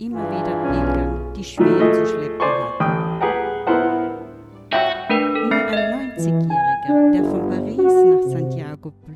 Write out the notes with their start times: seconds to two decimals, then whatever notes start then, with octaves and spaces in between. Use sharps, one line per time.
0.13 G2 E3 F4 G#4
0.64 B1 C#4
1.57 A#2 D#3 F#3 A3 E4
1.79 F3 A3 G#4 D#5
2.40 C5 D5 G#5 C6 C#6
2.80 A1 G5 D#6
3.21 G4 G#4 B4 F#5 G5 A#5
3.67 B3 E4 A#4 C5 F#5
4.73 F#3 E4 F#4 E5 G5
5.09 A3 D4 A#4 B4 G5
5.35 A4
5.51 A3 C4 E5 C7
5.73 D#5 E5
6.17 E3
6.50 G#5
6.88 D4
7.18 G1
7.78 F#4
8.25 C3